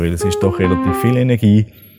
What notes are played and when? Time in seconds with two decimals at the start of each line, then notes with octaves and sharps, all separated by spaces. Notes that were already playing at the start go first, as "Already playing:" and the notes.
0.21 G#4
0.43 F4
0.64 C4
0.87 G4